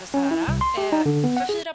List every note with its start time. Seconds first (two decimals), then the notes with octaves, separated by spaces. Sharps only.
0.14 C#4
0.31 E4
0.48 C2
0.61 C6
0.77 G4
0.92 D#4
1.06 D3
1.24 B3
1.37 F#5
1.49 G#4